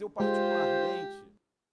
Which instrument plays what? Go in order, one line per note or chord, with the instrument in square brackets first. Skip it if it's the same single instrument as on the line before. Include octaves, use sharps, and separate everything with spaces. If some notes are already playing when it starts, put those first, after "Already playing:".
[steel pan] G#3 [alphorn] F4 [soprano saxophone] G4 [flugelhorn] C5